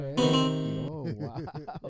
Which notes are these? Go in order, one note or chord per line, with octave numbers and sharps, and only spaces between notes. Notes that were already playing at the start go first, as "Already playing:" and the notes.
C3 D#3 B3
C4